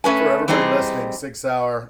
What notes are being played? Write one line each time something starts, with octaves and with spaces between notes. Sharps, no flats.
A3 C#4 B4 G#5
E3 G3 C4 D#4 G#4